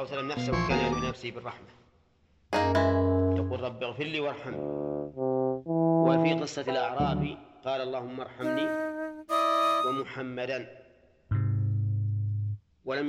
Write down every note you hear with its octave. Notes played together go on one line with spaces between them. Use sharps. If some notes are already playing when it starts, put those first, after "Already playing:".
D#6
B2 B3 F5
A#1 E3 F3 E4 C6 C#6
E1 D#3 A#3 B3 F#4 G#4 A#4 F5
D6
F#2 A#3 D#4 G#4
E3 G#3 E4
D2
C3
E3
B4 E5 G5
D2 D3 D#3 F#3
D#4
E4 D5 D#5 D#6
G#2 C3